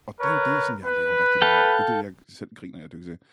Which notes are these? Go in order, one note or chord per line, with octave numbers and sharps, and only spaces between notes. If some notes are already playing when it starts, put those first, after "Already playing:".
A#4 B4 C#5
B4
A4 F5 G5